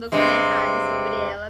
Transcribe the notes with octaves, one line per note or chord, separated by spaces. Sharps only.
G2 C3 G#3